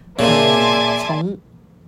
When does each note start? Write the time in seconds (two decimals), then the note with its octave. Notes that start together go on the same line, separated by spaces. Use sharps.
0.19 A#2 C#3 A#3 D5 E5 G#5 A5 C6